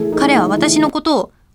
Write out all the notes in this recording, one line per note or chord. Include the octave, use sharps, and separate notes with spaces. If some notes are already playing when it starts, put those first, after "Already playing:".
Already playing: E3 A3 G#4 A4
D#4 G#4
A3
E3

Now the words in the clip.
彼は私のことを、